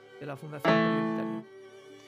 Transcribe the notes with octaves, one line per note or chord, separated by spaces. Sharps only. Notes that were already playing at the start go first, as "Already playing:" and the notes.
E3 A3